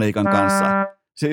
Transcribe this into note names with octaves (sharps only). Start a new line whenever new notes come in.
G3